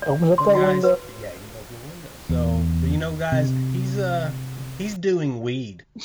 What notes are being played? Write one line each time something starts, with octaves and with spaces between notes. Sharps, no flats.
D5
D5
C6
F#4
C#5
B4
E2
C3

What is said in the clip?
Opens up But that guys, window. yeah, he didn't open the window. So, but you know, guys, he's uh he's doing weed,